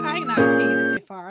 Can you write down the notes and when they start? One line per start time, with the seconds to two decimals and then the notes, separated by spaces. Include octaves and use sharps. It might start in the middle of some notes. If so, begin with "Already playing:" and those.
Already playing: E3 A#3 G#4 D#6
0.26 E6
0.37 A#2 A#3 C#4 G#4 C#5 G6